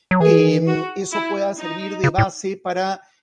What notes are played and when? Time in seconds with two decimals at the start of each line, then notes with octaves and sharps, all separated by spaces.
0.11 F#3
0.20 E3 G#4
0.66 F#4
1.11 E4
1.58 D#4
2.04 C#3
2.18 A2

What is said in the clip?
eso pueda servir de base para